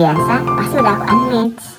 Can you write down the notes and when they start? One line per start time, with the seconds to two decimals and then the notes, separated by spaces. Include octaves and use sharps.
0.16 D2 C3 F3 A3 C6
0.47 D6
0.78 D6
1.10 C6